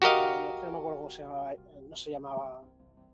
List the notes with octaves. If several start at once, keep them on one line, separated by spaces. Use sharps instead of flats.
F#4 G4 A#4 D#5 F5